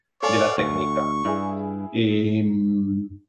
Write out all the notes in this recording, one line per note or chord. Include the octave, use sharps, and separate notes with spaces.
A4 C#5 D5 F5 G#5
D2 C#6
G2 E4 G#4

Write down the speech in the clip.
de la técnica. Em,